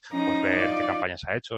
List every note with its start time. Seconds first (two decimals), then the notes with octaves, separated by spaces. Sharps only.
0.12 F3 C#4 D#4 A#5
0.57 F4 D5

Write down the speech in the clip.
pues ver qué campañas ha hecho.